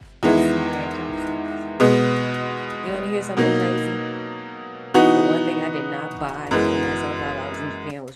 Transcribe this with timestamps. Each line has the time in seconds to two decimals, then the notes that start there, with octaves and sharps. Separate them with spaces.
0.23 E2 D#3 G#3 B3 E4
1.80 B2 G#3 B3
3.37 B2 F#3 A#3 D#4
4.94 E3 B3 D#4 F#4
6.51 F#2 E3 G#3 B3